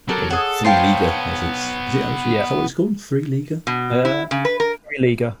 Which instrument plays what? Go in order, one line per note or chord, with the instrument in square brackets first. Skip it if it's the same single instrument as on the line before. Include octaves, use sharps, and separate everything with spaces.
[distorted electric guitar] F#3 [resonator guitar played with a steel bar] G4 A4 A#4
[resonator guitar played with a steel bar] G#4 C#5 [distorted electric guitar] A4 [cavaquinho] F#5
[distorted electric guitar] B3 C#5 [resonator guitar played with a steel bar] C5 F5 [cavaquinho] G5 A5 C6
[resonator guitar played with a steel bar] B2
E4
C#3
B4
A#4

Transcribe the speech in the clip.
or the three liga, as it's is it? Yeah. Is that what it's called? Three liga. Uh, three Liga.